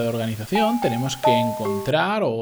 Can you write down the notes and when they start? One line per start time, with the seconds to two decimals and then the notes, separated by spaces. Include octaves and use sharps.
0.55 G#5
0.82 G5
1.24 D#5 A5
1.65 G4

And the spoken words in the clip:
de organización, tenemos que encontrar